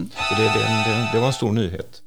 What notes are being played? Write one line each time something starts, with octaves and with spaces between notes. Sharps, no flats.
E5 F#5 G5 A5 D#6 E6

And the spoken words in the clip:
Så det, det, det, det var en stor nyhet.